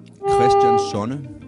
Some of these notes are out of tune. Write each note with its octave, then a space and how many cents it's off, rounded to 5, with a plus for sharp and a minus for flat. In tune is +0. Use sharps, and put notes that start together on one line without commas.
G4 +30